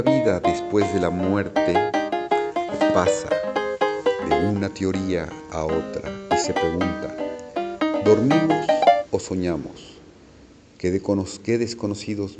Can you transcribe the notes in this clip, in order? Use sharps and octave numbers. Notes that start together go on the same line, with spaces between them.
D#3 D#4
G#3 D4 F4
D#3 F4
G#3 D4
D#3 D#4 G4
F4 G#4
G#3 D4 D#4 G4
F4 G#4
D#3 F4 G#4
F4
G#3 D4
D#4 G4
D#3 B4 D5
C5 D#5
G#3 C4
G#4 C5
D#3 G#4 C5
G4 B4
G#3 C4
F4 G#4
D#3
G#3 C4
D#3
G#3 C4
G3
F4 G#4
B3 D4
G4 B4
G3 D#4 G4
B3 D4
G3 F4
D#4
B3 D4
D#4
G3 D#4 G4
F4 G#4
B3 D4 D#5 G5
G5
D5 F5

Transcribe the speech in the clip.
vida después de la muerte, pasa de una teoría a otra y se pregunta, ¿dormimos o soñamos? ¿Qué, desconocidos